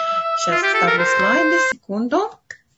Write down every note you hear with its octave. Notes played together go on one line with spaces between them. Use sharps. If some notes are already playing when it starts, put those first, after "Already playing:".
Already playing: E5
F4
G4
A4
A#4
C5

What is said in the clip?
Сейчас ставлю слайды, секунду.